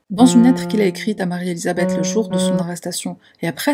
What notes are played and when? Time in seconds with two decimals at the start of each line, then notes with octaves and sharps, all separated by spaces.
0.19 F3
1.78 F#3
2.31 F#3